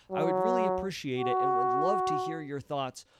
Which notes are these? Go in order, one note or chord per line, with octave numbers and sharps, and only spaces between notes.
F#3
F#4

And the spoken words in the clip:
I would really appreciate it and would love to hear your thoughts